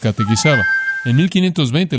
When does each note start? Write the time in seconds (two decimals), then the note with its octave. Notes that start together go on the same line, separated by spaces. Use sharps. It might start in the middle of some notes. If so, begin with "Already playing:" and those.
0.19 E6
0.27 G#5
0.35 A5
0.44 C7
0.52 G6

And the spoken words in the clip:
catequizaba. En 1520